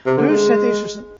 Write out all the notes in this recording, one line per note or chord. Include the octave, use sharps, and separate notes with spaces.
C3
D3
G#3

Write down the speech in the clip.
Dus het is dus, een,